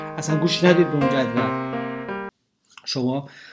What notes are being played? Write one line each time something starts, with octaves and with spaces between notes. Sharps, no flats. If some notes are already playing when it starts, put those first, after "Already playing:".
Already playing: D#3 G#3
G#3
D#3
A#3 C5
C3
A#3
G3